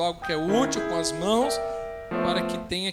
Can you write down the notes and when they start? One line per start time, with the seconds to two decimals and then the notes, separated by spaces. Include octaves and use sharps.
0.22 G5 D#6 G6
0.48 D#3 C#4 E4
0.75 E4 G#4 G6
1.42 A#4 D5 E5 G5
2.11 F3 A3 B3 C5 C#5 E5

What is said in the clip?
algo que é útil com as mãos, para que tenha